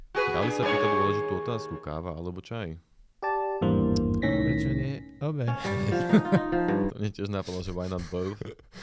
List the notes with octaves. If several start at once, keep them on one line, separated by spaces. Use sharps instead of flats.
F#4 G#4 B4
D4 G#4
G2 G#4 C#5
D#2
G4 D5 A5
G#1 E2 G2 E3 A#3 C5
C2 A2 D#3 C#4 A#6 B6
C#4
G3
F3
D#4
F4
D#4
F3
G2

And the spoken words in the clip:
dali sa pýtať dôležitú otázku, káva alebo čaj? Prečo nie obe? to mne tiež napadlo, že why not both.